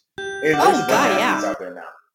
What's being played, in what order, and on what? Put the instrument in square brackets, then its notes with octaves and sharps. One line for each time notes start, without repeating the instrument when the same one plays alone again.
[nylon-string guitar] G4 [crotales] G6
[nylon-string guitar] F#5 [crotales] D6 F6
[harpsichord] G3 E5 [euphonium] D#4 [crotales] E7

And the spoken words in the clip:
And oh, there's oh, a bunch God, of athletes yeah. out there now.